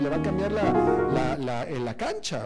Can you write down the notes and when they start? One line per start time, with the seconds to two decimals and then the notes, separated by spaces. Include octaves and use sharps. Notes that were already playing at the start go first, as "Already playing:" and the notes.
Already playing: C#4
0.13 D#2 D#3
0.62 B1 A#2 D#4 F#4
0.74 F4 G#4
0.87 F#4 A#4
0.99 F#4 A#4
1.11 D#2 D#3